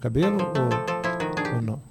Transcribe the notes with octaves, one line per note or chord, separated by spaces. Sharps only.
F3 A4
F3
A3
F3 A4
F3 A4
F3 E4
D#3 F#4
D4 G#4
G4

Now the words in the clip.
cabelo ou, ou não?